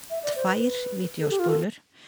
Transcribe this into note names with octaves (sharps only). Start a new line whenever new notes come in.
E5
D5
C5
B4
A4
G4
F4
A4